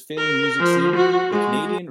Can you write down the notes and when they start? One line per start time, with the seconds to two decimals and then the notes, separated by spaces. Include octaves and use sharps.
0.18 A#4
0.59 F3
0.96 F#4
1.31 G#3